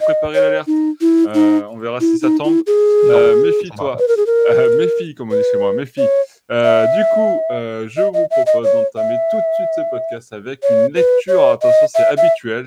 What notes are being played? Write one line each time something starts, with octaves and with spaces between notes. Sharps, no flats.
D#5
C#5
D#4
E4
D#4
E4
D#4
E4
G#4
B4
A#4
G#4
A#4
B4
C#5
E5
D#5
D#5
E5
D#5
C#5
E5
C#5
B4
C#5
D#5
E5
E5